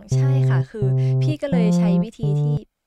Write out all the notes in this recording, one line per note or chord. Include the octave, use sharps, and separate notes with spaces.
C3
C3
F3
D3